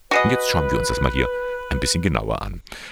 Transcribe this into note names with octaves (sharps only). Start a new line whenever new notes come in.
F#4 G#4 B4 D#5